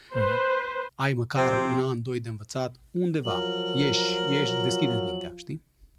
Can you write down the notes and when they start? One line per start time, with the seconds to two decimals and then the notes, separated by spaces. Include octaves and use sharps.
0.13 B4 C5
1.36 F2 C3 C4
3.24 F3 F#3 F4 A#4 F#7